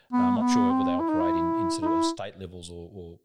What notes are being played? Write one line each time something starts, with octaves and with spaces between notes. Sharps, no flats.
B3
A3
B3
C4
E4
D#4
E4
D#4
E4